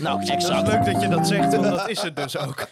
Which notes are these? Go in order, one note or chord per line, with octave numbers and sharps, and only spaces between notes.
G2 F5
F3
F5
F3
G2 E5
A1
F5
A1
G3 F5
E3
G5
G3
C#3 F5
G3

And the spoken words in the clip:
Nou, Dat is exact. leuk dat je dat zegt, want dat is het dus ook.